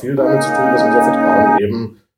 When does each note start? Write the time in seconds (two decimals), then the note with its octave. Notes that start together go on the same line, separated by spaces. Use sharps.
0.17 C#3 D#4
0.36 A#3
0.56 A#3
0.75 C#3
0.94 G#4
1.12 G#4
1.32 C#3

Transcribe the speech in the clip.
viel damit zu tun, dass unser Vertrauen eben